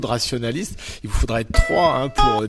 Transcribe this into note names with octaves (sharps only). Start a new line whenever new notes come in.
E5
G#4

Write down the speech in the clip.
de rationalistes. Il vous faudra être trois hein, pour